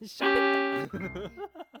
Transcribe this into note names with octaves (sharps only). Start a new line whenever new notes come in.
C#4 G4